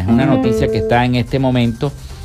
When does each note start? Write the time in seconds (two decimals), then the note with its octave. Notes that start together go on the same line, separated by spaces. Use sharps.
0.08 A#2
0.20 D#3
0.32 C4
0.44 A3